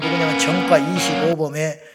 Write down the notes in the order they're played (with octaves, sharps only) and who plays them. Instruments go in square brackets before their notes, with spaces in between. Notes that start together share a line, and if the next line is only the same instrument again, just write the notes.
[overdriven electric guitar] A#3 B3 [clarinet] C#4
[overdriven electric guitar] F#3 A#3